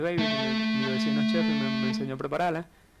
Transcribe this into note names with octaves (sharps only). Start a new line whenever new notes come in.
A3 E5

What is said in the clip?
baby que mi, vecino chef y me, enseñó a prepararlas